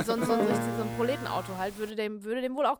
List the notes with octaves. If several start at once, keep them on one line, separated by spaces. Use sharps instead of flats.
B3
A#3
G#3
A#2 A#3